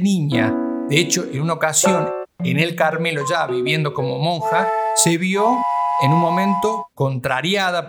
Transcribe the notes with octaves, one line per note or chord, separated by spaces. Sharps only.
B3 C#4 E4
F#4 C5 D5 A5 E6
F3
B4
C6
F#4
D#5
B4
A4 E5 A5
F5 G#5 B5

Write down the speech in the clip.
niña. De hecho, en una ocasión, en el Carmelo ya viviendo como monja, se vio en un momento contrariada